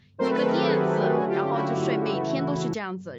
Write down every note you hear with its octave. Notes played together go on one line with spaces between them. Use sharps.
D#3 F#3 A3 C4 A#4 C5
A4 B4
G#4 A#4
G4 A4
F#4 G#4
D3 F#3 A3 C#4 F#4 G#4
F4 G4
F4 G4
E4 F#4
C#3 E3 A3